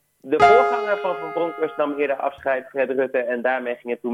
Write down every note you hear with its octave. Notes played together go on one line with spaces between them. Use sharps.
G#4 F5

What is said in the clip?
de voorganger van Van Bronckhorst nam eerder afscheid, Fred Rutte, en daarmee ging het toen